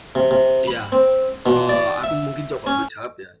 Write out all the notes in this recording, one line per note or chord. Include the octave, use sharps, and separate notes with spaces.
C3
C3
B5
C4
B2
D5
E5
C#4